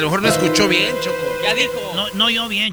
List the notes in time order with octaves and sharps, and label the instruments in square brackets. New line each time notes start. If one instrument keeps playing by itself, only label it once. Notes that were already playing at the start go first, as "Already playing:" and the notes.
[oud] E2 D#3 D#4 [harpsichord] F4 E5 [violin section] B4 C5